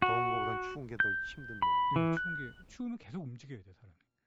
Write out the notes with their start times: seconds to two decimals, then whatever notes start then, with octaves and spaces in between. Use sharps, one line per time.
0.02 F#4
1.00 G6
1.62 B5
1.96 E3
2.17 F#6